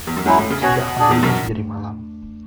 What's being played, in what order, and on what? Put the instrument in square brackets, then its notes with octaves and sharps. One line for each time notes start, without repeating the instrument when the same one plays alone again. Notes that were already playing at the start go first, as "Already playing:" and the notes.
[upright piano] E2
F#2
[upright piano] G#2 [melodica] F#3 C#4 E4
[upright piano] A2
C#3
[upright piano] B2 [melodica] C#4 F#4 C#5
[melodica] D4 G#4 D5
[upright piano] E2
F#2